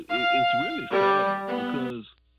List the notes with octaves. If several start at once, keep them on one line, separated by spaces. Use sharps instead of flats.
F5
G3
B3